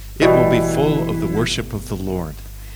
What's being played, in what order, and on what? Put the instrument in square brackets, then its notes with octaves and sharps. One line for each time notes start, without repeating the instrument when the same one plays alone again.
[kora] B2 G3 A3 [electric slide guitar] E3